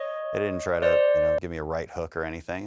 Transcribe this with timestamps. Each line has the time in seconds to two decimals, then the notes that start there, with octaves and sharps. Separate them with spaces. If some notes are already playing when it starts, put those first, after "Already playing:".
Already playing: C#5 D#5
0.82 C5 D5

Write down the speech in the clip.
they didn't try to, you know, give me a right hook or anything.